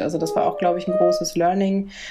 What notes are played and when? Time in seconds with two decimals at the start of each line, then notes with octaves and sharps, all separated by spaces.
0.19 G#4
0.54 D5
0.88 D#5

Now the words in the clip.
Also das war auch, glaube ich, ein großes Learning,